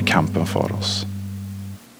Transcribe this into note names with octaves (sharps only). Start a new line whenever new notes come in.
G2 G3 G#3 B3